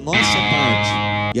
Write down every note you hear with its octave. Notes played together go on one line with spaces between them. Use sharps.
A#2
G#2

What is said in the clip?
nossa parte e